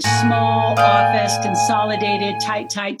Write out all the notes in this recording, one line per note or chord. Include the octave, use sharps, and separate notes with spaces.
A2 A#3 F#4 G#5 F#6
D5 F5 G5 D#6 F6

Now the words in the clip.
small office, consolidated, tight, tight,